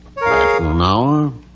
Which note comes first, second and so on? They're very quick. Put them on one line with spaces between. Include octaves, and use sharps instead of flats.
C#5 A#4 F5 G#4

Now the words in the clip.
perhaps in an hour,